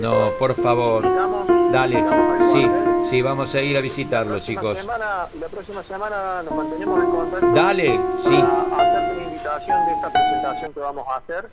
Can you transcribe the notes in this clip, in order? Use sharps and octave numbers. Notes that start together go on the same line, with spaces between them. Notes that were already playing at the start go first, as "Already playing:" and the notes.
C5
F4
F#4
F4
D#4
D#4
F4
F4
F4
F4
D#4
F#4
F4
F4
F#4
F4
F#4
F5
G#5
F#5